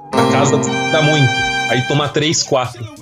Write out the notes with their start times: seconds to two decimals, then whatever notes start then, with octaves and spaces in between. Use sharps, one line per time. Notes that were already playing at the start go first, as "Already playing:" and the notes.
0.13 A2 C3 A#3
0.70 G5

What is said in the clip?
a casa dá muito. Aí toma 3, 4.